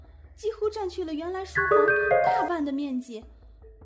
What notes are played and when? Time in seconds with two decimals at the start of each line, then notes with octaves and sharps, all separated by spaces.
1.55 C#6 F#6 G#6 A6 B6
1.71 G#4 A4 D5 D#6
1.88 G6 D#7
2.11 C5 C#5 D#5 F5 C7
2.27 F#5 A#5